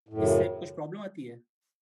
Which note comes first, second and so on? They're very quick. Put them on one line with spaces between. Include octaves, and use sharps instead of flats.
A2 F#2 C#3